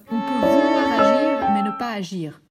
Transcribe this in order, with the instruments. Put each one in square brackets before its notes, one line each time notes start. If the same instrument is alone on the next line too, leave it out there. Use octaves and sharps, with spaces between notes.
[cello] C#4 A4
[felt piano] E4 C#5 D5
C#5 D#5 E6
G5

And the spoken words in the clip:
on peut vouloir agir mais ne pas agir.